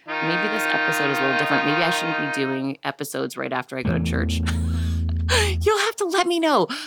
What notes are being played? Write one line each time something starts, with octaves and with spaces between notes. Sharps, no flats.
D#3 D#4 F4
E2 E3 A3